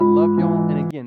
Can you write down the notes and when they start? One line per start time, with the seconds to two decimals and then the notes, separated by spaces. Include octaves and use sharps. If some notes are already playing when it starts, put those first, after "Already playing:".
Already playing: G#2 F4
0.37 E3